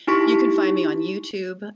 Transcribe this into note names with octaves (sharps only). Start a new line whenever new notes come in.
D#4 E4 G4 C#6 B6